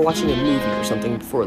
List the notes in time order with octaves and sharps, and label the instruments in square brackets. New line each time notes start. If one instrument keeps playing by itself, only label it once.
[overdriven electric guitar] G#3
[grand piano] F4
[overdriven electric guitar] A3
[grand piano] C5
[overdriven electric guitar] G#3
[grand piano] C5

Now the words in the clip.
watching a movie or something before